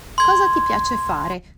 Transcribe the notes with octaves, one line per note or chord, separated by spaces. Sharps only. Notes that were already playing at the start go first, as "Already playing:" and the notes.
C6 G#6